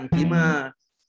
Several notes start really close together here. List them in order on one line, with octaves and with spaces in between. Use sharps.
E3 C#4 F3 B3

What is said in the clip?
Um clima